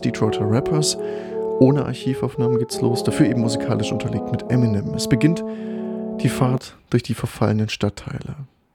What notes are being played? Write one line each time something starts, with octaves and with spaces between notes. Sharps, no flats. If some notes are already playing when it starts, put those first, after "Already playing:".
Already playing: A2 F#3 A3
F#4
F#4
G#4
A4
G#4
A4
A2 F3 G#3 G4
C#4
C#4
C4
B3
A3
A3
B2 F#3 A3